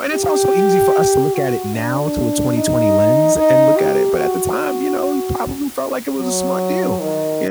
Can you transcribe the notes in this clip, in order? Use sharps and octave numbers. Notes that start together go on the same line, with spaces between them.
G4
F#4
D4
D#4
D#4
G4
F#4
F#3
D#3